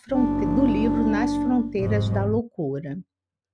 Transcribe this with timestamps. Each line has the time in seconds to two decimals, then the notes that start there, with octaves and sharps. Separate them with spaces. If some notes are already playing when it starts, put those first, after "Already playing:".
0.12 F#1 D4
1.79 F1 G#2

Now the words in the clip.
fronte do livro Nas Fronteiras da Loucura,